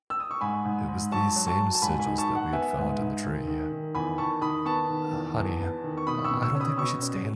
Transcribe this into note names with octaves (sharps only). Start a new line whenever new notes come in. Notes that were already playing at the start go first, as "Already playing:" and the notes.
E6
D#6
C#6
G#2 G#5 B5
G#2
G#2
F#3 A5 C#6
F#3
A5 C#6
F#3
A5
G#2 G#5 B5
G#5 B5
D#4
A5 C#6
D#4
F#5
B3 E5 G#5
G#2
D#4
D#3
D#3
D#3
E2 G#5 B5
D#3 A5 C#6
D#3 B5 D#6
B3 A5 C#6
D#3
E2
E2
B3
D#3
C#6
B2 B5 D#6
C#6 E6
B2
C#6 E6
C#4
B5 D#6
B2 C#6 E6
C#4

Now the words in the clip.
It was these same sigils that we had found in the tree. Uh, honey, I don't think we should stay in